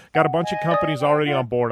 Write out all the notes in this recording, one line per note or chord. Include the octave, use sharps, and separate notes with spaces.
F#5
D#5 G#5
D5 D#6
C5 G5
F4 D5 F#5